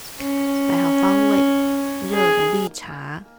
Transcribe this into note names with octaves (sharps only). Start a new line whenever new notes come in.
C#4
G#4